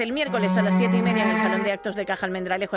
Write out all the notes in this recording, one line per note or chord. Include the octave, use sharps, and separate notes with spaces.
F#3
A3